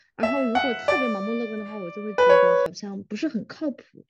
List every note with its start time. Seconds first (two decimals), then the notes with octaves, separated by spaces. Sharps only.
0.23 E5
0.55 F#5
0.88 D5
2.18 B4
2.29 C#5